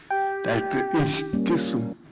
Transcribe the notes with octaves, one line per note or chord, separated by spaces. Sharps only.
G4 G5
G3 A#3 C#4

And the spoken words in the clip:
Det er et yrke som